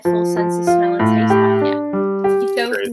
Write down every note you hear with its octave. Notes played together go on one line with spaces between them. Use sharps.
F3
F3
F4
A2
G4
D4
G3
G4